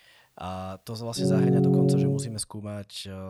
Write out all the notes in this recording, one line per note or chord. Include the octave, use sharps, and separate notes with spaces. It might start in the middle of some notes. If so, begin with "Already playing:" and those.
C#3 F#3